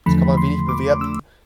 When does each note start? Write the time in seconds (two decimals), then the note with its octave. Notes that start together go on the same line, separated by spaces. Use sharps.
0.06 E2 D3 F3 A3 B5
0.37 C6
0.69 D6
1.01 E6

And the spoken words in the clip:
das kann man wenig bewerten.